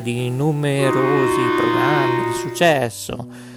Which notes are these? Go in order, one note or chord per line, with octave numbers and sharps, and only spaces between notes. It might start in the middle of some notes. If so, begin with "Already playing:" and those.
D#4 F4 F#4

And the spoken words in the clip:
di numerosi programmi di successo.